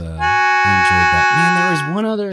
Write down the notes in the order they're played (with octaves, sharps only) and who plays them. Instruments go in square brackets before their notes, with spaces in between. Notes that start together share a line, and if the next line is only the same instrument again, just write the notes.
[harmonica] F#4 G#5